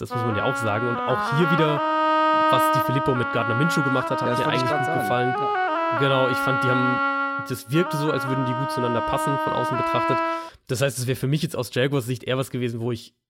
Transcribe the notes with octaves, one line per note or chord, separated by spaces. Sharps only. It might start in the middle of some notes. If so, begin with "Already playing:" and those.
B3
C#4
B3
G#3
A#3
C#4
D#4
E4
D#4
D#4
C#4
E4
D#4
D#4
E4
E4
F#4
G#4
F#4
D#4
E4
C#4
C#4
D#4
C#4
D#4
E4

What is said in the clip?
Das muss man ja auch sagen. Und auch hier wieder, was die Filippo mit Gardner Minshew gemacht hat, hat ja, mir eigentlich gut sagen. gefallen. Ja. Genau, ich fand, die haben, das wirkte so, als würden die gut zueinander passen, von außen betrachtet. Das heißt, es wäre für mich jetzt aus Jaguars Sicht eher was gewesen, wo ich